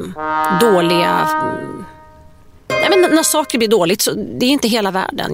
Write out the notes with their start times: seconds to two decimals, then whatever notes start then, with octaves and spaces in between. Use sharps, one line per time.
0.17 D#3
0.80 D#4
2.70 C5 D#5